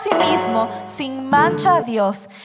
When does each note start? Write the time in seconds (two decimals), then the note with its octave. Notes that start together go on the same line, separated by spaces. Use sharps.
0.12 E3
0.20 G#2 F#3
1.32 E3
1.37 D3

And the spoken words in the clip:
sí mismo sin mancha a Dios,